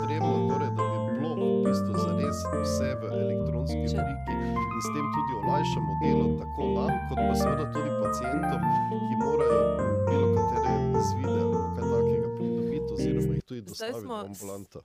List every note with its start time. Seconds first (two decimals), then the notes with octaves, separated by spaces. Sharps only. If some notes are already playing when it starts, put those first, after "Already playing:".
Already playing: A2 A4
0.20 F3 A#3 G4
0.49 A2 A4
0.79 A3 C5
1.08 A#2
1.37 G3 A#3
1.65 G2 D5
1.94 F3 A3 D5
2.23 F2 D#5
2.45 C5
2.53 D3 A3 D5
2.82 A2
3.11 G3 A#3
3.40 D#2
3.69 D#3 A#3
3.98 C2 F5
4.27 C3 F3 A#3 A#5
4.56 A2 C6
4.71 D#6
4.85 A3 D6
4.99 C6
5.14 D2 A#5
5.43 C3 F3 A5
5.72 D#2
6.01 D#3 G3 A#3
6.30 D2
6.60 D3 G3 A#3
6.89 D2 G5
7.17 D3 G3 A#3 F5
7.40 D5
7.46 A#2 D#5
7.75 A3 C5
8.04 D2 D#5
8.24 F5
8.33 D3 F3
8.43 G5
8.63 A#2 A5
8.91 A3
9.21 D2 A#4
9.41 D#5
9.50 D3 F3 A3 D5
9.79 G2 C5
10.07 F3 A#3 A#4
10.37 D2 A4
10.56 A4
10.66 C3 F3 A3 G4
10.94 G2 A4
11.24 F3 A#3 A#4
11.52 F2 A4
11.82 C3 F3 A3 A#4
12.11 A#2
12.40 F3 A#3
12.69 C2
12.98 C3 D#3 G3